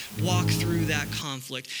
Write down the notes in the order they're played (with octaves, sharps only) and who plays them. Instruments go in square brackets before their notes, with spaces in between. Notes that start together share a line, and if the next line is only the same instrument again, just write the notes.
[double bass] A1 G#2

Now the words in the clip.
walk through that conflict?